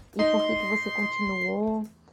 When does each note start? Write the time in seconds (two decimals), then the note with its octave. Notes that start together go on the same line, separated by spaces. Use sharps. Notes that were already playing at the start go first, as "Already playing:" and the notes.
0.19 D#4 C6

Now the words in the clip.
e por que, que você continuou,